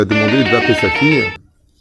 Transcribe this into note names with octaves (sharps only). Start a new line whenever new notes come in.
D4
D#4
F#4
D#4
A4
A#4
A4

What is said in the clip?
a demandé, il devait appeler sa fille.